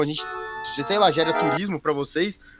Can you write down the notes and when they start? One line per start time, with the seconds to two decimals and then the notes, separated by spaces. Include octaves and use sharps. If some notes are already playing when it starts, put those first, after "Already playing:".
0.18 F#4 A4 D#6 E6
0.34 A5
0.79 A#3 E6
1.02 E6
1.22 A#3 E5 F5 A5 A#5 E6
1.34 D#4 G#4 B4 E5 F5 G5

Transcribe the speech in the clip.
A gente, sei lá, gera turismo para vocês.